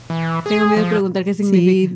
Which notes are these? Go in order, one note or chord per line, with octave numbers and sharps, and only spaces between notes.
E3
G#4
F3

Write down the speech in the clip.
Tengo miedo de preguntar qué Sí, significa.